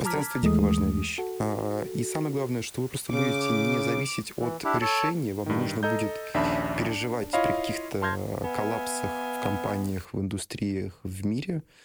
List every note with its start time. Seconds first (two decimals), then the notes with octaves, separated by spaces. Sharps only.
0.05 A5 A#5 D6 F6 G#6 B6
0.42 D#2 E3 G#3 A3 G#4 D#6
1.18 F#4 A4
3.11 C#3 D6
4.40 E3
4.64 D4 E4 G4
4.81 A4 C#5 A5
5.46 G2 D#3
5.83 A4 D#5 A#5 G6
6.34 A#1 D#2 C#4 D4 E5 B5
6.87 D4
7.33 E4 F4 C#5 D#5 F5 B5
8.02 A5 C6 F6 G6 G#6 A#6
8.44 B3 E5 F5 G#5